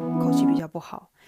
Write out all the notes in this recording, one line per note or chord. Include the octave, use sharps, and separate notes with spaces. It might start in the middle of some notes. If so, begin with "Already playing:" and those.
Already playing: E3 B3
D#4
C#4
G#3